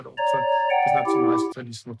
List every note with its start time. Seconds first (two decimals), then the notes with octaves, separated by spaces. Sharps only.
0.18 C#5 D5 A#5
0.70 D5 F#5 G5
1.06 E4 G4